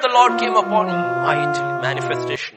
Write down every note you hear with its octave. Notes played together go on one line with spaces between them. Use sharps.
F#4
A#3 F4
A3 F#4
G#3
F4
G3
F#3 F#4
F3 F4
B2
C3
D3
C#3
C3 F#4
F4
B2
E4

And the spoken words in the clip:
the Lord came upon mightily, manifestation